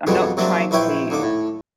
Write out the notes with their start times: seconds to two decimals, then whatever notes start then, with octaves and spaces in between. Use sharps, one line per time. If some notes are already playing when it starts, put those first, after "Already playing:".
0.07 F2 B2 D3 G3 G#3
0.37 C3 F#3 A#3 C4 D4
0.71 A#1 E4 B4 C#5 G5
1.10 D#2 D3 D6
1.22 A2